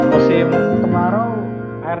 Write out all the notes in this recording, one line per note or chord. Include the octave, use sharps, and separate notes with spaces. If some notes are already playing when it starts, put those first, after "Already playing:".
Already playing: C3 A#3 D#4 C5 F5
C3 A#4 D#5
C3
G#3 C5 F5
A#2
A#2